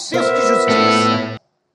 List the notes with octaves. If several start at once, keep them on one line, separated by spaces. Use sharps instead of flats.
B3 F4 A#4 C5 E5
A2 A4